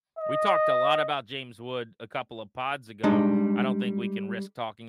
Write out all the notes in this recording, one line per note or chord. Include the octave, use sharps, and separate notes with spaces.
D#5
G3 G#3 D4 D#4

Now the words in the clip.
We talked a lot about James Wood a couple of pods ago. I don't think we can risk talking